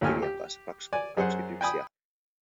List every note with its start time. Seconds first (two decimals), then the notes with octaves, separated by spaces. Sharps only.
0.01 D#2 A#2 A3 G4 G#5 F6
0.22 G4
0.93 D5 G#5
1.17 F#2 G#4 C5 F#5
1.61 G5 G#5 B5 D#6